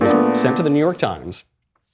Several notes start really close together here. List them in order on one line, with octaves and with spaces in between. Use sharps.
A#2 D4 B3 A3